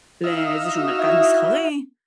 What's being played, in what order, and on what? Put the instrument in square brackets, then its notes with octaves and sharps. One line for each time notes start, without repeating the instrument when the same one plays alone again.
[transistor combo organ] D#4 E5 F5
[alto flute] F#4
[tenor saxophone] E4